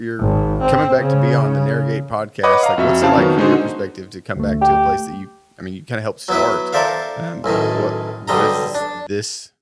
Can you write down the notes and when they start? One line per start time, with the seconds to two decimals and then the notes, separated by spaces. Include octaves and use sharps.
0.19 G#1
0.63 C4
1.01 C#3
2.43 B4 C#5 D#5 F#5 B5 D6
2.63 F5 A#5
2.78 F2 F#4 E5
3.01 C#3 C4 E4 G#4 F5 A5
3.17 D#3 F#3 B3
3.37 D3 G#3 D#4 F#4 G#4 C5
4.36 D2 A3
4.61 G4
6.28 F#3 B3 E4 B4
6.73 A4 A#4 C5 D5 E5 F5
7.44 B1 F#2 A2 D#3
8.28 B1 D3 G3 D#5 A#5
8.75 D4